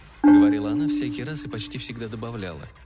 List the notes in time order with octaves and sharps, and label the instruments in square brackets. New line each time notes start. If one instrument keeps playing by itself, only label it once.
[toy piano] D4 C#5